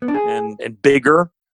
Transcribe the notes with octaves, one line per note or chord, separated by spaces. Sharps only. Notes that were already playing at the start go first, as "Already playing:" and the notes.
B3
D4
G#4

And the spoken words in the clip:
and and bigger,